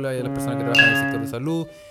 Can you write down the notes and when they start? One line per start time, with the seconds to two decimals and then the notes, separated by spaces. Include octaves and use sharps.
0.18 C#3
0.75 G#6 E7 F7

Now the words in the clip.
las personas que trabajan en el sector de salud